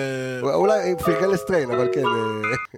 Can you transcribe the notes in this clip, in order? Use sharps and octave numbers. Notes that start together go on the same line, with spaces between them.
B4 G5
G#4 C5 E5 D6 D#6
F#4 A#4 E5 E6
G#4 B5 D6 F6 F7
D#6 E6 F#6 C7 D7 D#7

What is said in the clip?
אולי פרגן לסטריין, אבל כן. אה.